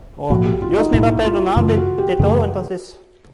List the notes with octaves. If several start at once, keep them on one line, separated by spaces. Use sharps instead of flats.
B1 A2 F3 A#3 F#4
G4
F4
D#4
B1 A2 F3 A#3 E4
F4
F#2 C#3 E3 A3 F4
F#4
G4
F#2 C#3 E3 A3 G#4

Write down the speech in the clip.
O Dios me va a perdonar de, todo, entonces